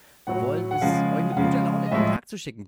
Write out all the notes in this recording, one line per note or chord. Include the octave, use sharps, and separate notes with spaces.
A2 F#3 F#5
F#5
C#3 F3 G#3 F5
F#5
C#3 F3 G#3 F5
D#5
A2 F3 G#3 E5